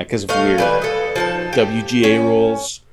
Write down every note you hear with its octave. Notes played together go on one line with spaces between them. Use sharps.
A3 D#5 F5
E3 G3 B4
A4 D#5
F3 D#4 A5
G4
C#4